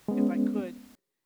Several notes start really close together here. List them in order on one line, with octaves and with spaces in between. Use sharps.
G#3 B3 C#4